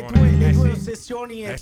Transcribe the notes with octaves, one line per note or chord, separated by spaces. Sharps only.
E2 D3 G3 G#3